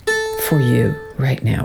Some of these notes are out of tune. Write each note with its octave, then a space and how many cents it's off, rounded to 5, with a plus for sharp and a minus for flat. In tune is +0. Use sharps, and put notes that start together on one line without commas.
A4 -5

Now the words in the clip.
for you right now?